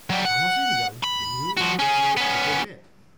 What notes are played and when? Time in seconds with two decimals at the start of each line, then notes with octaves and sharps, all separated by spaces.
0.10 F#3 G3
0.25 F#5
1.03 B5
1.57 F3 F#4
1.79 C#4 G#4
2.17 B3 C#4